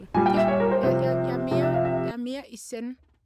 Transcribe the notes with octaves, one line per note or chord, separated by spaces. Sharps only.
A#2 G3 G#5
G5
E5
C#5
A#4
C5
C3 F3 C5
C3 F3
E5
F5
E5